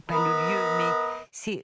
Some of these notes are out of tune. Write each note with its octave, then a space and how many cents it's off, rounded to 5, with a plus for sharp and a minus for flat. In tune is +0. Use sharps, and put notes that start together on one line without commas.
B3 -10 A#4 +0 D#5 +35